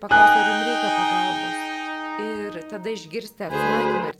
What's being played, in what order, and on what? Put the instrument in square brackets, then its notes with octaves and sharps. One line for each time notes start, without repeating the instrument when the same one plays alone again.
[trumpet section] D#4 [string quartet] G#4 G5 [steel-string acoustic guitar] G#5 [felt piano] F#6
[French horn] D2 [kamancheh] G#4 C5 [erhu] B4